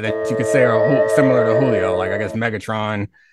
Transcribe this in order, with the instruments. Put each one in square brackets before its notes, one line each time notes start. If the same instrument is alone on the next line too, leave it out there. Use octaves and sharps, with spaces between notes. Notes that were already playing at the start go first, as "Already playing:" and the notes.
[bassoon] A2 [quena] D#5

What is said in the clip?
that you could say are Ju- similar to Julio. Like I guess Megatron